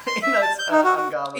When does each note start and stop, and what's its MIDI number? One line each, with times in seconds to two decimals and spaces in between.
0.07 0.19 84
0.23 0.41 76
0.42 0.53 81
0.59 0.68 91
0.71 0.80 63
0.84 0.94 66
0.97 1.08 66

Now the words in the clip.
Inhaltsangabe.